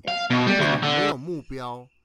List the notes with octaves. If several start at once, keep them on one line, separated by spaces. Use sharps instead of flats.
F5
B2
G3
D2
D3